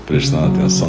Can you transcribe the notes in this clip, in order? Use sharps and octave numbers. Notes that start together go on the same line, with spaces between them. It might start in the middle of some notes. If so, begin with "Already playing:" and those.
C#3
F#3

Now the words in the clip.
prestando atenção